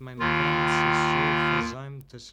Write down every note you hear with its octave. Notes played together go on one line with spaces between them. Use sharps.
D#2 D#3 F4